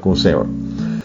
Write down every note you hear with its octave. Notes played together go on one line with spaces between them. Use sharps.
C2 C3 F#3 A3 C#4
E3 A3